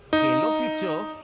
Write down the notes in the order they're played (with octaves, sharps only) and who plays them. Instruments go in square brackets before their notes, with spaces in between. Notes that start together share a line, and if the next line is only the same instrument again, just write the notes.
[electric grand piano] D#4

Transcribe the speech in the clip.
que lo fichó